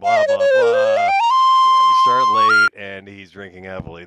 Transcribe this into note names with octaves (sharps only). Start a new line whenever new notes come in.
F5
D#5
C#5
C#5
C5
A#4
C5
C#5
F5
G5
A#5
C6
C#6
F6